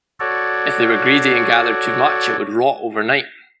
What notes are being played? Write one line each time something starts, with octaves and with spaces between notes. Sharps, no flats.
F#4 A4 C#5 D5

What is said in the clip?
If they were greedy and gathered too much, it would rot overnight.